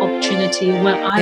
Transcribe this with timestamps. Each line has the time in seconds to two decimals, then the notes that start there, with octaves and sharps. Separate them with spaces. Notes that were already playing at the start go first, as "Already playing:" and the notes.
Already playing: C4 F4 A4
0.23 D5
0.66 A#3 D#4 G4 D5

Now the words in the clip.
opportunity when I